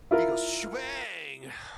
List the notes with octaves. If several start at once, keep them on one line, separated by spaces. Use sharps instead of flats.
E4 F4 A#4